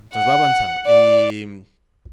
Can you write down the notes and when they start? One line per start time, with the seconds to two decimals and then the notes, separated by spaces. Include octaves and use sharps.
0.14 F#5
0.86 D5